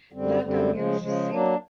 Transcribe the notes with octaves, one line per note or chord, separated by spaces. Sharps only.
F#2 D3 G3 C4
F#2 D3 G3 C4
C#3 F3 G#3
C#3 F3 G#3
F#3 A#3 D4